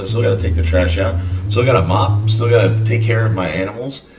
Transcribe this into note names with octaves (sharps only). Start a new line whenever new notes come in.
A2
G#2
E2
F#2
E2
F#2
F#2
G#2
B2
F#2
G#2
G#2
A2